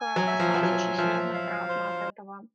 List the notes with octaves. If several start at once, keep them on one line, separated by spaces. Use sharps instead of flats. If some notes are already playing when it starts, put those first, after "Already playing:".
Already playing: G#5
F#3
E5
F3
F3
F#3 G#5
F3 E5
F5
C5